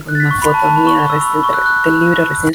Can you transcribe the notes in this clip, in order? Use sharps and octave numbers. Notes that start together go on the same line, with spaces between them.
F#6
A6
B6
C#6
B5
A5
A5
B5
C#6
C#6
E6
B5
C#6
F#6
F#6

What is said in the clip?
con una foto mía del libro recién